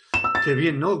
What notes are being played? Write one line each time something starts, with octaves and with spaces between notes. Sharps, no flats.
E7
E6
A6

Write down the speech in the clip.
qué bien, ¿no?